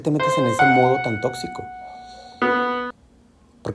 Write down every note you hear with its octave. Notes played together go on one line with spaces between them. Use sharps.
C5
F#5
B3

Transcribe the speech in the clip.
te metes en ese modo tan tóxico? ¿Por